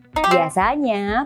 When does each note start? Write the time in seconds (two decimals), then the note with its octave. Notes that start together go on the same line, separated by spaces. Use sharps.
0.16 D#4
0.24 G4
0.31 C4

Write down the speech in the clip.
Biasanya,